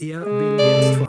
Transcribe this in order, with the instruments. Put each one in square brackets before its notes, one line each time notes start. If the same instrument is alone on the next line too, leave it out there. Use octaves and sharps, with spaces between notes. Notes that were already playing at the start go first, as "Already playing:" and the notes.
[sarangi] G#3
[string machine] C3 A4 A5 [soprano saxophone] D5